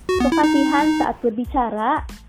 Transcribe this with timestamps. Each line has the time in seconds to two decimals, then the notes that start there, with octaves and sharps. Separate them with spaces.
0.09 F#4
0.20 B3
0.32 E4
0.43 D#4
0.55 D#4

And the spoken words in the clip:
kefasihan saat berbicara.